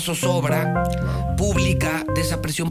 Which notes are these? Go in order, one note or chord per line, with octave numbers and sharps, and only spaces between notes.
C3 C5
F3 A#4 D#5
G5
C2 C5 F5
C2
F2
C3 C5
D#4 C5
G1 C5